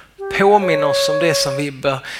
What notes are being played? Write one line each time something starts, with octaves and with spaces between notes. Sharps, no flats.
G4
F#5
C#5